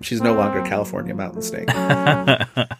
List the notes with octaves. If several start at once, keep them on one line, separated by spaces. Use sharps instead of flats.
A#3 C4
F#3
F3
A3
F#3 C#4
F#3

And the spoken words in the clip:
She's no longer California mountain snake.